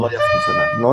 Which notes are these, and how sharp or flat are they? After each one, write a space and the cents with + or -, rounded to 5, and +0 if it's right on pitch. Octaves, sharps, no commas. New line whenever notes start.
D#5 -45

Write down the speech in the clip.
vaya a funcionar, ¿no?